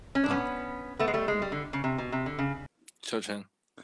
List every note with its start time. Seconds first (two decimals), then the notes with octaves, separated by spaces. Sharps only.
0.15 C#4
0.24 D4
0.30 B3 C#4
0.99 A3 B3
1.08 G#3
1.14 G3 A3
1.28 G#3
1.42 G3
1.52 D3
1.73 C#3
1.84 C3
1.98 B2
2.12 C3
2.26 D3
2.39 C#3